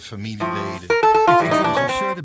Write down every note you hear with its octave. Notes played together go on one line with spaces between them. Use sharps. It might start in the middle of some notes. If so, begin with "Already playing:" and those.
A2 F3
A#4
A4
A4
F4
A2 E3 G3
D#4
D4
C#4
C4